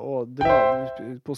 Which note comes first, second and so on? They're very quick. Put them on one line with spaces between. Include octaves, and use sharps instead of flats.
G5 E5 C5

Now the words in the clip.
og dra på